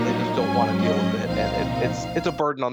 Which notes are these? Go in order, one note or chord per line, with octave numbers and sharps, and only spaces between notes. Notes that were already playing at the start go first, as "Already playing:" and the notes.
Already playing: A#2 F#3 A#3 D#4
G#2 F#3 C#4 G#5
D#5
C2 A#2 F3 C4 D#4 F5
F5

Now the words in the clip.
They just don't want to deal with it, and it, it's it's a burden on